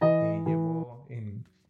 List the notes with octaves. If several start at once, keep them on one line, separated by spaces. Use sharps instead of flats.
E3 D#5
E3